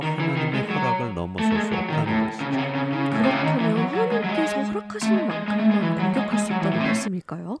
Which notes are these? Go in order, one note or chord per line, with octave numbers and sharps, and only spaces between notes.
D#3
E3
D#3
G#3
F#3
A3
A3
G#3
F#3
D#3
A2
C#3
C3
C#3
C#3
C#3
A2
C3
C#3
D#3
E3
F#3
F#3
G#3
F#3
G#3
A3
G#3
G#3
G#3
A3
G#3
E3
F#3
G#3
G#3
F#3
E3
A2
C3
A2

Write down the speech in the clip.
하나님의 허락을 넘어설 수 없다는 것이죠. 음, 그렇다면 하나님 께서 허락하시는 만큼만 공격할 수 있다는 말씀일까요?